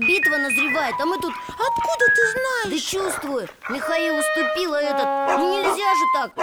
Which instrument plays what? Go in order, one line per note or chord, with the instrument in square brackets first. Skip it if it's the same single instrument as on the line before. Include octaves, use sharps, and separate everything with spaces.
[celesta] D#7
A#6
D#7
B6
B5
A#5
G#6
G6
[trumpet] D#5
C#4
C6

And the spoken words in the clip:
битва назревает, а мы тут... Откуда ты Да знаешь? чувствую, Михаил уступил, а этот Ну нельзя же так,